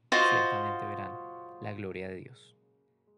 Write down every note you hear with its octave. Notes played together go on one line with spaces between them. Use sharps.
F4 F#4 C5 D#5